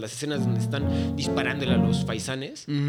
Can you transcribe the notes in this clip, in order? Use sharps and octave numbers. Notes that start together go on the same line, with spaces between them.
A#2 F#3 A3
F2 D#3 A#3 C#4
A2 F3 A3 C#4
F2 C#3 F#3 A#3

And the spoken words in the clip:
Las escenas donde están disparándole a los faisanes,